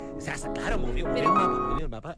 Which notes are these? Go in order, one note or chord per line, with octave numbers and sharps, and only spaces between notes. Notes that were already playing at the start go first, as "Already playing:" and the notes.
Already playing: D#3 G#3 C#4 E4
D#3
G#3 C#4 E4
B2
G#3 C#4 E4
C#6
B2 D#6